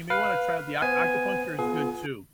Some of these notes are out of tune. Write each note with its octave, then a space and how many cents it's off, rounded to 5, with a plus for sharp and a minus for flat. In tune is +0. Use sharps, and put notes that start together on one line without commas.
B4 +0 F5 +10
B3 +20 C5 +0 G#5 +0
B3 +0 F4 +0 G#4 +30